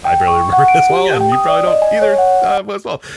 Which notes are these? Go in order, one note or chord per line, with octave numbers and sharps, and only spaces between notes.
G5
C#6
F#5
D7
G4
G5
D#6
D5
D#5
G#5
C#5
F#5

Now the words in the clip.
I barely remember it as well, Yeah. and you probably don't either uh, as well.